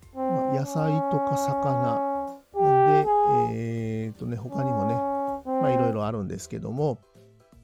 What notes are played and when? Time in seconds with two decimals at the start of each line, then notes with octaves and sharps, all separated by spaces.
0.15 C4
0.64 C#4
2.56 G4
3.05 G#4
4.50 C#4
5.47 C4